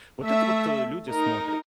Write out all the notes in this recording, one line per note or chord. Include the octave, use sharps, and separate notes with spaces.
A3 E5
D#4 A#4